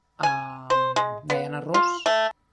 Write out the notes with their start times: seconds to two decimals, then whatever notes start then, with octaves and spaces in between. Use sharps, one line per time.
0.23 G#5
0.70 C5
0.96 G#3
1.30 B3
1.74 F4
2.06 A3